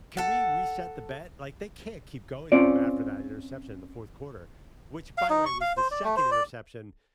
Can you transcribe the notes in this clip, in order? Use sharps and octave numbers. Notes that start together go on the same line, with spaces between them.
A4 F#5
C4 C#4 F4 D5
F5
D#4
C#6
F5
C5
D5
A3
C5
D5